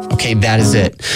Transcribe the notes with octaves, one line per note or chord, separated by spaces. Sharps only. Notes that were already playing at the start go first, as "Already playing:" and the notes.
Already playing: G#2 F#4
C#2 C#3 G#3